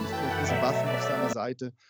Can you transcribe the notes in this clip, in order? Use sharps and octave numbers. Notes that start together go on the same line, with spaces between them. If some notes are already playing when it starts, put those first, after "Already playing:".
Already playing: F#2 E3 A3 A5 B5
G5
F#5
D5
B2 F#3 A3 E5
D5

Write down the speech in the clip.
nicht mehr diese Waffen auf seiner Seite,